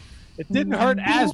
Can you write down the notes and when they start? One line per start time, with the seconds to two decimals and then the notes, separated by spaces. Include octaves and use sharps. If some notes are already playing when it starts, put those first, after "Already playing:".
0.50 G3
1.06 D4 D#4 A5